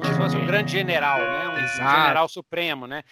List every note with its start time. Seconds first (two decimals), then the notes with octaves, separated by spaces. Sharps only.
0.02 E2 C#3 G#3 A#6
1.00 F#6 D7 D#7
1.16 F4 C#5 F#6 F#7
1.55 F#6 A6 D#7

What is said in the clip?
Como se fosse reino. um grande general, né? Um, um general supremo, né?